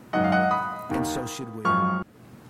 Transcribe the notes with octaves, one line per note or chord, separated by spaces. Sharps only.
G#1 F#2 D#3 F#3 D#5 F#5
F5
D#5 F#5
B5 D#6
D#2 D#3 A#3
G#1 F#2 F3 C#6 F6